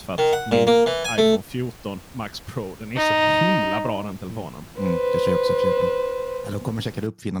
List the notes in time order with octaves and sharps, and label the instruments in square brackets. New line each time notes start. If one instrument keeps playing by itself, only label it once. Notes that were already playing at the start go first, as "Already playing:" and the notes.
[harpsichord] D#3
F#5
A#2
A#3
E3
G#5
A3
[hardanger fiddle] D#4
[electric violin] B4 C5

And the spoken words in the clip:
för att min iPhone 14 Max Pro den är så himla bra den telefonen. Mm. Mm. Jag kör också 14. De kommer säkert uppfinna